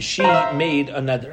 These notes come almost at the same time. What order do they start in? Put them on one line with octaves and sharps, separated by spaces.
C5 A#5 F5 E5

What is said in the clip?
she made a nether.